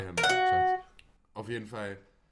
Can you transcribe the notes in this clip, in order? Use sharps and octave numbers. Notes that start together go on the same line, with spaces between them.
A#4
F#5
F#4